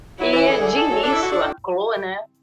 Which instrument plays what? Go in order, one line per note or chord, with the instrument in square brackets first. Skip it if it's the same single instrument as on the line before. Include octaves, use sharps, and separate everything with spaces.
[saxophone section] F#3 [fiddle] E4
[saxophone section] E3
[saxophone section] D3 [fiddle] G#4
[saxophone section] D3
[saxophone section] D3 [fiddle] A4
[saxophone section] F#3
[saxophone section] D4 [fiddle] A4
[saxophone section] E4
F#4
D4